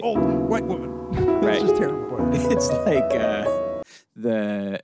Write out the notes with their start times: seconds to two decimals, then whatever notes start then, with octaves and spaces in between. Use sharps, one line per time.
0.15 D#2 C#3 F#3 B3 E4
1.17 F#4
1.28 E4
1.35 F#4
1.43 G#4
1.61 F#4
1.68 G#4
2.19 E2 C#3 E3 B3
2.44 B4
2.57 C#5
2.69 D#5
2.95 E5
3.10 C#5
3.21 D#5
3.46 C#5